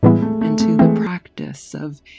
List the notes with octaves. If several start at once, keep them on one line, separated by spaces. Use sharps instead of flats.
A2 E3 G3 G#3 B3 E4
A3
A3
A3
E3 G#3 A3 C4